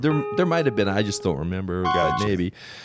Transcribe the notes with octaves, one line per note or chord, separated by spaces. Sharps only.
G#4
F#5 C6 C#6 F#6